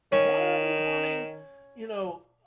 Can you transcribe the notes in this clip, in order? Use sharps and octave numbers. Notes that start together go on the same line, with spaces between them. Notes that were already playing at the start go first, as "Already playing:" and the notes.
D#3 C#4